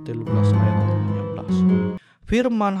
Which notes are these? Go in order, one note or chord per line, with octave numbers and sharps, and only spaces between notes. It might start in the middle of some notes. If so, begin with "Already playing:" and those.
Already playing: D#3
G#2 E3
F2 F3
D#3
E3
F#2 F#3
G#2 G#3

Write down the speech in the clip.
13 ayat hanya belas. Firman